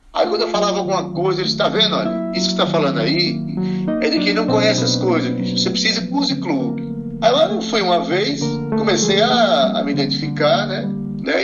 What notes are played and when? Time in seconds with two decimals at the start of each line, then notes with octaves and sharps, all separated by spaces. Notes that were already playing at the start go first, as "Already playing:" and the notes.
0.24 A3 F4 F5
0.55 F#3
0.85 D#3
1.15 D#3
1.45 A3
1.76 F#3
2.05 A#3 E4 E5
2.37 F#3
2.67 D#3
2.96 D#3
3.26 A#3
3.57 F#3
3.88 A#3 D#4 D#5
4.17 F#3 D4 D5
4.48 B2 C4 C5
4.78 B2 B3 B4
5.08 A#3
5.40 F#3
5.69 A3
6.00 F3
6.30 D3
6.60 D3 A#3 A#4
6.91 A3
7.21 F3
7.50 A3 A4
7.81 F3
8.12 D3
8.41 D3 A#3 A#4
8.72 A3 A4
9.02 F3 G#3 G#4
9.32 A#3
9.63 G3
9.94 D3
10.23 D3
10.54 A#3
10.84 G3